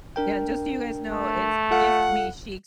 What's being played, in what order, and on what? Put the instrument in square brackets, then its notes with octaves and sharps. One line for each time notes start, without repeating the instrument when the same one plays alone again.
[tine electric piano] D4 A#4 G5
[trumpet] A3
[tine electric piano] F4 A4 F5 [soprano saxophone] F#5